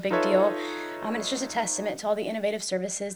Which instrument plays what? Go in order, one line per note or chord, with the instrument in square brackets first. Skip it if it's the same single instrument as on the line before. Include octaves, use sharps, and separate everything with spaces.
[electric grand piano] D#4 F4 A4 B4 C#5 E5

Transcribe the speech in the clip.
big deal. Um, and it's just a testament to all the innovative services